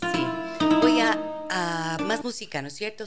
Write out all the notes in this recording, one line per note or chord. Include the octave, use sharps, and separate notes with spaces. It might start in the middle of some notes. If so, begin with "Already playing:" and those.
F4
E4
D#4
E4
D#4
D4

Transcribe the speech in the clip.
Sí. Voy a, más música, ¿no es cierto?